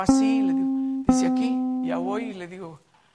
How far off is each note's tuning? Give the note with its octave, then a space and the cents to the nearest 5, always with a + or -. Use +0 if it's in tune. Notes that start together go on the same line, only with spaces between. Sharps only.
C4 +35
C4 -40